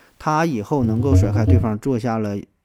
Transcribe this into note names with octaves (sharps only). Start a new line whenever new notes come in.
G#2
A2
G#2
F#2
G#2
G#2
F#2